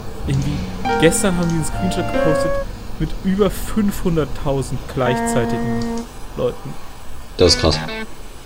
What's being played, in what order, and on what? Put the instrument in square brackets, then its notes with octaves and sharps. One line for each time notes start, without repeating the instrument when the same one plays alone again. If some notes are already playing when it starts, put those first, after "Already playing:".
[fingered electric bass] C#2 F#2 A#2 [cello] F#3
[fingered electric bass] F1 B3 [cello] G#3 [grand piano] A#4 G5
[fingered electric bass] A2 [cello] D4 F5
[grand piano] C4 [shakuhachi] C#5
[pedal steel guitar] A#3
[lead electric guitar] B3
D#2
A3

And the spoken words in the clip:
Irgendwie, gestern haben die einen Screenshot gepostet mit über 500.000 gleichzeitigen Leuten. Das ist krass.